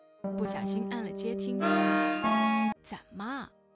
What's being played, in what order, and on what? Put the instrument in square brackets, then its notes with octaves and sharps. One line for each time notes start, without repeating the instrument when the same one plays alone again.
[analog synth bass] G3
G3
[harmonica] D#3 F4
[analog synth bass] A3 [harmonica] G#5 C#6